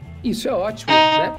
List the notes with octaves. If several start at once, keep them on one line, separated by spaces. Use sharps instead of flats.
D#4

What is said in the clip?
Isso é ótimo, né?